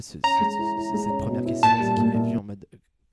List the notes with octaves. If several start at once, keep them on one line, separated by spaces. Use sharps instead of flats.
C#4 A#5
G#3
E4
E4
G#3
C#4
B2
E4
A#2 A5
G3
A#2
A#2